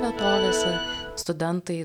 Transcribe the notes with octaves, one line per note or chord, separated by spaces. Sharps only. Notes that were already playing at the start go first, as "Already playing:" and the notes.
Already playing: B3 E4 A4
F#6
F#6